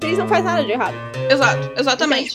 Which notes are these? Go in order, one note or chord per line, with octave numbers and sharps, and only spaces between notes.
A2
A#2
C3
C#3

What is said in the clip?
Triss não faz nada de errado. Exato, exatamente.